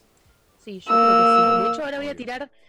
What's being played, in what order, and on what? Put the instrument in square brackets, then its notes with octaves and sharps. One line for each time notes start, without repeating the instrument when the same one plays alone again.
[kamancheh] A#3 E6